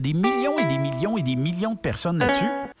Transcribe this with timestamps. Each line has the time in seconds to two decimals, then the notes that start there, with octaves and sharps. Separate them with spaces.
0.24 G4
0.58 E4
2.21 B3
2.29 C#4